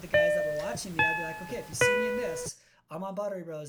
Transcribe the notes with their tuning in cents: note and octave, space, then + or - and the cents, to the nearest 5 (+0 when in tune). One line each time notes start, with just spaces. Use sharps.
D5 +35
A5 -45
B4 -10